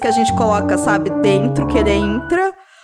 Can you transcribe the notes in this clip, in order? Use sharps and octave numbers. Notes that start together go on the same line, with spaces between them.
G5
F#2
D4
D#3
D4
C#3
D2
E4
F#6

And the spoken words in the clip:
que a gente coloca, sabe, dentro, que ele entra,